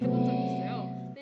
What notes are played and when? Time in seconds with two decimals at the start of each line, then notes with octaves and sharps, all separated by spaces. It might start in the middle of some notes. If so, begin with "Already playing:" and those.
0.01 C3 F#3 A3 B3 C4